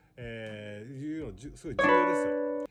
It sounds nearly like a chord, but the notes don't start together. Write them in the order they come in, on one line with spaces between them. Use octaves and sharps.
C#5 D4 B4